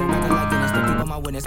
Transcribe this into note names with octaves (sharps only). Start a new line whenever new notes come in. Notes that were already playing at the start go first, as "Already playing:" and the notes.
Already playing: F3 C6
G#2
G#2 D6
G#2 G6
F#6
A#2 F6
E6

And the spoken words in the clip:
A record like Guinness, the people my witness.